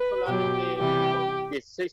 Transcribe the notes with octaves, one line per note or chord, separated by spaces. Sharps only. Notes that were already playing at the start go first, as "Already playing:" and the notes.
Already playing: B4
B2 F#3 G4
C3 E3 G3 G4